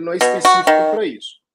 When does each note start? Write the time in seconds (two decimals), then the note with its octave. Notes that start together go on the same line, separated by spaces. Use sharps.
0.21 B2
0.45 F#4
0.67 D#3